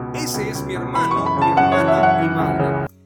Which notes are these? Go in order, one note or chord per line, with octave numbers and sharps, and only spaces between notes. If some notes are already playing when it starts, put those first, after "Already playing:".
Already playing: C#2 B2
B2
C#2
C#2
B2
E3 B5
F#2 C#6
B5
C#3
A5
F#2 F#5
E3 C#5
E5
F#2
F#5
E3
C#2
C#3